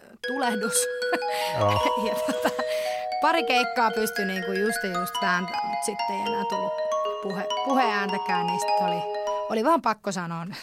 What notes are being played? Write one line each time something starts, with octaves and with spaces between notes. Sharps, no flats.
B4 G#6
F#6
B4
F6
B4
G#6
B4 F#6
G#5
D#5
A#5
D#5
C#6
B5
A#5
B4 B5
D#5
B4
D#5
F#5
F#5
A#4
F6
F5
F#6
A#4
F#6
F5 G#6
A#6
A#4
G#6
F5 G#6
F#6
F5 D#6
B5
F5
B5
F5
G#5
F5
F5 A#5
A#4 A#5
D#5 B5
D#5
C#6
G#4
D#5
B5
F#5
C#6
G#4
G#4 A#5
G#5
G#4
A#5
D#5
G#5
G#4
D#5
B5